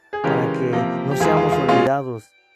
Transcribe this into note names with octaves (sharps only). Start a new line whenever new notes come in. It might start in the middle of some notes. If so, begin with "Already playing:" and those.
G#4
C#3 E3 G#3 C#4 G4 A#4
C3 F3 A#3
G4
E2 E3 G#3 F4 G#4
F4
F4
A#2 G#3 C#4 F4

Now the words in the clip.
para que no seamos olvidados